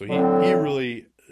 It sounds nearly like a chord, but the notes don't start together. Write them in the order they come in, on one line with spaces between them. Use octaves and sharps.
F#3 D3 A2 C4